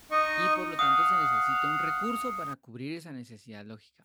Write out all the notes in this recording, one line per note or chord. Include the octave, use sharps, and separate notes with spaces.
D#4 D#5 C#6
F5 F#5 D#6